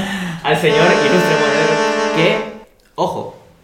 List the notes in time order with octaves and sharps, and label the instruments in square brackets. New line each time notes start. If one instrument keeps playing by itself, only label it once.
[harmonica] G#3 A3 D4